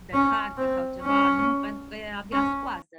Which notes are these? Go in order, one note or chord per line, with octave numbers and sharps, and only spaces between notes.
C#4
C4
C#4
C#4